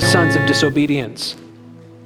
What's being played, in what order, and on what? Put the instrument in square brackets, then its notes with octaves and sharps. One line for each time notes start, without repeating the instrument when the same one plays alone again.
[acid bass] A2 [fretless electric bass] C#3 F3 [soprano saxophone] C#4 [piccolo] A6